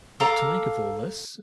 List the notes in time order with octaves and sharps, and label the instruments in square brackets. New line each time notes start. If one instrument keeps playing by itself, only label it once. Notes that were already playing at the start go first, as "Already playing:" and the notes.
[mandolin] A4 F5 A#5 D6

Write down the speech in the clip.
what to make of all this.